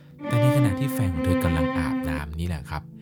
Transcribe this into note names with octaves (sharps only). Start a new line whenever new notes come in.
D4
C4
C4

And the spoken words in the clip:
แต่ในขณะที่แฟนของเธอกำลังอาบน้ำนี่แหละครับ